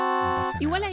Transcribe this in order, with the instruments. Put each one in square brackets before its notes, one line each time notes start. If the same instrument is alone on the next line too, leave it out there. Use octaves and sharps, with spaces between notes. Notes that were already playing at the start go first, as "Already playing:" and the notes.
Already playing: [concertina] C4 F#4 A5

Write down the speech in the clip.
no pasa Igual nada.